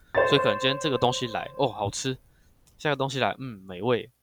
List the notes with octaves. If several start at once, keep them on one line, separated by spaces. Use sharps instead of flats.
C5 C#5 A6